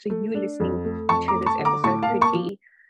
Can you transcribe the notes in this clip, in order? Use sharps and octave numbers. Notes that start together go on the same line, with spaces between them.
A3
D4
F2
A3
F2 A5 C#6
A#5 D6
A3
A5 C#6
D3
A#5 D6
A2 A5 C#6
F5 A5
A#3
A5 C#6
F3